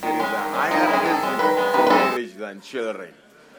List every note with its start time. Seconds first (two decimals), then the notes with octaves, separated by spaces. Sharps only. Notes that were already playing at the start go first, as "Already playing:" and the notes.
0.03 D#3
0.20 G#3 C#4
0.37 D#3
0.54 G#3 C#4
0.71 D#3 D#4
0.83 E4
0.89 G#3 C#4 G#4
1.05 D#3 A4
1.23 G#3 C#4
1.39 D#3 B4
1.57 G#3 B3
1.74 D#3 B4
1.87 B4
1.90 G#3 B3 A4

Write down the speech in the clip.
There is a higher reason for marriage than children.